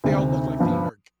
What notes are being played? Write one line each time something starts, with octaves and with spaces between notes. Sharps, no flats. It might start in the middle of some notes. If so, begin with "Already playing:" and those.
D2 C3 D#3 G#3 C4
G2 F3 B3